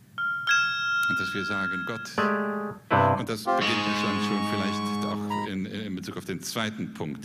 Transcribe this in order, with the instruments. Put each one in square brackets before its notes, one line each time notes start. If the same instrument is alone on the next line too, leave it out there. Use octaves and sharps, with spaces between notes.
[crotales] F6
F6 G#6 E7
[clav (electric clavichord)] G#3 A3 G4 D5 G#5
G2 C3 B3 C4 E4 B4
[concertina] C4 F4 G4
[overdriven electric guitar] G#2 G#3 [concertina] C#6
[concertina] A#5 B5